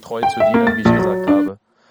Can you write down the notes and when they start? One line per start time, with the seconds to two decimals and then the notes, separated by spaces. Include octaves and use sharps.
0.23 G5
0.40 E5
0.54 A#3
0.67 A6
0.85 A#1
0.99 F#3
1.28 D4